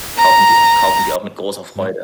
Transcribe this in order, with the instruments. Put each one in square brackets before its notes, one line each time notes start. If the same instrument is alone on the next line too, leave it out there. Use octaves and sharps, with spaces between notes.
[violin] A#5